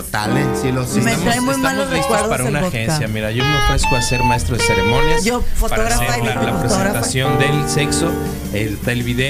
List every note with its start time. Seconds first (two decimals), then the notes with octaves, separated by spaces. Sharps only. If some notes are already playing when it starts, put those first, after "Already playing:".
0.22 G3 B3 D#4 F4 G4 A4
0.87 C#3 G3 A3
1.23 B5
1.92 C#5 G5 G#5 C6
3.40 G#4
3.84 A5
4.60 A#4
6.35 A#3 C4 A#4
7.25 D3 A#3 D4 G4